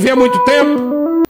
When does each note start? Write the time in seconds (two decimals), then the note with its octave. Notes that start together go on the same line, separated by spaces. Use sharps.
0.17 B4
0.61 D4
0.76 B3
0.91 D4
1.06 E4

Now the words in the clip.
vê há muito tempo?